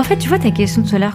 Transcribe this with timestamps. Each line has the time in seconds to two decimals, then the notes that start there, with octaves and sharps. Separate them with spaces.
0.03 G1 E3
0.58 B1 A2
0.76 F3 G#3